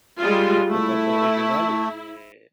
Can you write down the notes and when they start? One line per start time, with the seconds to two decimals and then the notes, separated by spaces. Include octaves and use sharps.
0.18 G3 G#3 F4
0.69 A3 E4